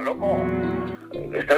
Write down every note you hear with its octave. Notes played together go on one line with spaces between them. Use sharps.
E2 A#2 F#3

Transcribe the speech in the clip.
loco, está